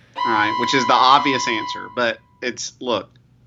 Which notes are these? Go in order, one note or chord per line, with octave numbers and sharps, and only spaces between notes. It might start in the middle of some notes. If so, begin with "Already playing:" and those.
B5 C6